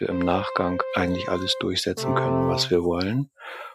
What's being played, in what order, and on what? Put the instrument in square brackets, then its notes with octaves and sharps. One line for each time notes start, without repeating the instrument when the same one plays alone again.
[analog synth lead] C5
[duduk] C3 [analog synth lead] A3